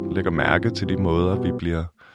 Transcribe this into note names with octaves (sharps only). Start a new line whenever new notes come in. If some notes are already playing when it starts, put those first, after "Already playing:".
Already playing: G2 E3 G3 C4 F4
G2 E3 G3 C4 F4
B2 G3 B3
B2 G3 B3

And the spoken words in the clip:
Lægger mærke til de måder, vi bliver